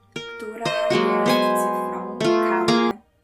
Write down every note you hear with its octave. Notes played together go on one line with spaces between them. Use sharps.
A#4
C5 D#5
F#3 G#3 A#3 F#4
B3 C5 G#5
A3 F4
A#3 G#4 F5 A#5